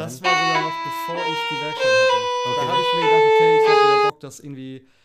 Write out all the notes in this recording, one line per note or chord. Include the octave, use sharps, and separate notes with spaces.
F#4
E4
A#4
C5
B4
B4
A4
G#4